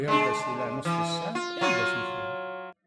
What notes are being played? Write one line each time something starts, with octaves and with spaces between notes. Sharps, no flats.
G#3 D4
E3
F4
F#3 F4 C#5